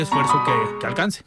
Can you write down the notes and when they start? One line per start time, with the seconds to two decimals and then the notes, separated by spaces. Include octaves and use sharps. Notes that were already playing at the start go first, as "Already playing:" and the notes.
Already playing: G3
0.12 B2 A#5 C#6
0.29 B5 D#6
0.47 G#3 A#5 C#6
0.83 G3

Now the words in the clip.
esfuerzo que, alcance.